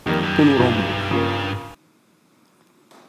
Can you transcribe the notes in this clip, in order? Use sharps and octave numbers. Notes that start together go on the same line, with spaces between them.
F2 D#3 G3 A#3
F#2
G2
B1 A#2 F3
C#3 F3 A#3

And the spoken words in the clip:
på några områden.